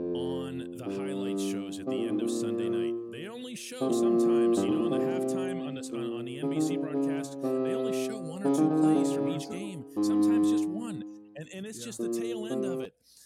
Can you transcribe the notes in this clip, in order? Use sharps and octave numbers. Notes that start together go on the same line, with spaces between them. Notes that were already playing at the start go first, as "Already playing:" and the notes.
Already playing: F2
G2
C3
A#2
G#2
A#2
C3
A#2
G2
G#2
A#2
C3
A#2
C#3
D#3
C#3
C#3
C3
C#3
D#3
D#3
D#3
C#3
G#2
A#2
C3